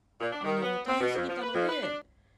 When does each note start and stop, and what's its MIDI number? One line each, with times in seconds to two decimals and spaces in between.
0.21 0.28 46
0.32 0.43 62
0.44 0.59 51
0.63 0.81 59
0.87 0.99 60
1.00 1.14 47
1.15 1.24 41
1.28 1.41 53
1.42 1.51 71
1.54 1.65 41
1.69 1.80 71
1.83 1.97 62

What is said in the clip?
あの大変すぎたので